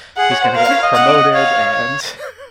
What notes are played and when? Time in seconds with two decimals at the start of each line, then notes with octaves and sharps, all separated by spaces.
0.18 G#4 F#5
0.31 C#5
0.44 C5
0.56 A#4 F5
0.70 C#5
0.83 D#5
0.95 F#5
1.34 C#5 F5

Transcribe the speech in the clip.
he's gonna get To- to be- promoted, and.